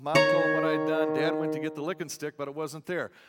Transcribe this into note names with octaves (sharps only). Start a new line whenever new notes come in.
D#3 C#5 A#5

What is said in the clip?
Mom told him what I had done. Dad went to get the licking stick, but it wasn't there.